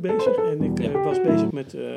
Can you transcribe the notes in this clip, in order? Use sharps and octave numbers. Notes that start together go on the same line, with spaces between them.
A4
C5
B4
A4
E2 B2 G3
G4
F#4
A2 F#3 A3 E4